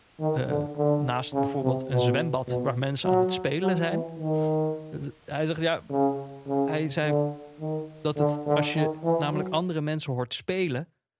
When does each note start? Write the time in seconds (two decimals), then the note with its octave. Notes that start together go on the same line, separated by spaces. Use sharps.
0.20 D#3
0.48 D3
0.77 D3
1.33 C#3
1.62 C3
1.91 B2
2.48 B2
3.04 F#3
3.61 F#3
3.90 E3
4.18 D#3
5.90 C#3
6.46 C#3
7.03 D3
7.60 D#3
8.17 D3
8.46 D3
8.75 D#3
9.03 E3
9.32 F#3